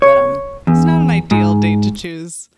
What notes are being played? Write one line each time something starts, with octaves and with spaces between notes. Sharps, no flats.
C#5
E2
G#2